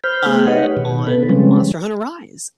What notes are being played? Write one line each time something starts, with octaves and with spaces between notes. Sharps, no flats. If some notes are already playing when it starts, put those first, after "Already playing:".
C5 B5 F6 G6
A3 B3 G#4
D#4 G4 B4 C#5 D#5 F#5
B2 D#3
B3 A4 B4
C#3 F3 G3 G#3 C4 C#4